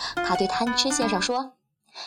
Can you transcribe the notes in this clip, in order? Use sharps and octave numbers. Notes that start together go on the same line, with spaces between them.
F4
F#5
B3
D4
G3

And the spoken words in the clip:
她对贪吃先生说。